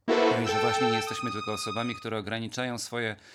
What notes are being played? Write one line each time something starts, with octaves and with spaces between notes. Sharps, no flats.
A#3 E4 F#4 A4 B4 C5
A4 G5 E6
D#6